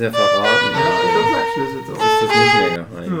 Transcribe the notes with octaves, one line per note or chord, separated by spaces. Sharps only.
D5
B4
A#4
A4
G#4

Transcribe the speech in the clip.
ja verraten. Ja, ich habe gesagt, Schlüssel jetzt Jetzt auch. ist das nicht mehr geheim.